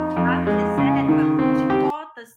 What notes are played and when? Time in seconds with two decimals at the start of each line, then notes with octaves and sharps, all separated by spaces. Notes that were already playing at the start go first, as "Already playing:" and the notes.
Already playing: F2 D#4
0.16 F2
0.47 G#3
0.78 C#3
1.08 D#3
1.39 C4
1.70 G4